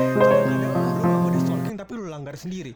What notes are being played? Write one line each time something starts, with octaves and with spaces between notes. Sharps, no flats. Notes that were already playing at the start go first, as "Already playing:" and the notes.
Already playing: C3 C5 D#5
G#3
C5
C#5
C3
F3
F3
C3